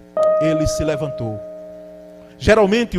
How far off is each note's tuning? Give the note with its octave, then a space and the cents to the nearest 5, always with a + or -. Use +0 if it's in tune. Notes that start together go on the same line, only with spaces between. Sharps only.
D#5 +5